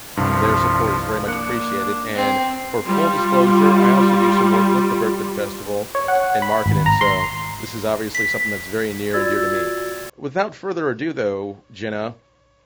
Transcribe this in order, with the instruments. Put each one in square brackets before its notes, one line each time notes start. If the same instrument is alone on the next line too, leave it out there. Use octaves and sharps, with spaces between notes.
[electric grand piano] C2 G2 [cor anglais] F3
[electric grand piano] A#3 F#6 C#7 [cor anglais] D4
[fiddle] C4
[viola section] G3 [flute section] F4 C6
[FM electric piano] C#5
F#5
B5
G#1
A#5
C6
[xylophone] B6
[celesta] F4 F#4 D5 E6 G#6 A6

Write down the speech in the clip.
their support is very much appreciated. And for full disclosure, I also do some work with the Birdfoot Festival and marketing, so this is obviously something that's very near and dear to me. Without further ado, though, Jenna,